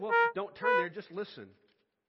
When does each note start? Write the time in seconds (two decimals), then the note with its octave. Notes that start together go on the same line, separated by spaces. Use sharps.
0.11 A#4
0.64 B4